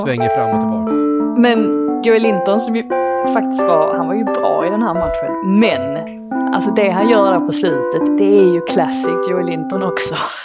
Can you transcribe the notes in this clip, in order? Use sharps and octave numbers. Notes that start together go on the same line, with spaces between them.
A4 E5 G5
A3
D4 A4
A3
D4 A4
B3
F4 C5 G5
B3
F4 C5 G5
C4
G4 D5 A5
C4
G4 D5 A5
E4
B4 E5
E4
B4 E5
A3
C4 E4
A3
C4 E4
D4
F4 B4
D4
F4 B4
C4
G4 B4
C4
G4 B4